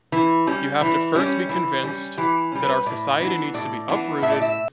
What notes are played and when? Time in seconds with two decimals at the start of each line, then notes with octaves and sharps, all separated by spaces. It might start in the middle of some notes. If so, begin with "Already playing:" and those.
0.12 E3
0.47 G3 C#4
0.81 E3
1.15 G3 C#4
1.49 E3
1.83 G3 C#4
2.17 E3 G4
2.52 G3 C#4
2.63 B4
2.86 A2 D5
3.20 E3 B3 D4
3.54 A2 D5
3.88 E3 B3 D4
4.22 A2 E5
4.32 D5
4.42 E5